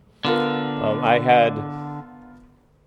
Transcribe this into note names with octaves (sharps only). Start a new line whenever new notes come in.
D3 B3 F4 A#4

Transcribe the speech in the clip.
Um, I had,